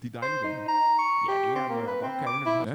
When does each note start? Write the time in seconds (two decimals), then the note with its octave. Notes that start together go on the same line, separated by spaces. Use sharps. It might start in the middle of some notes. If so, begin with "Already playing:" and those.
0.22 C5
0.44 D#4
0.68 A#5
0.99 C#6
1.28 G4
1.55 C4
1.69 A#3
1.87 B4
2.03 C4
2.27 D6
2.46 E4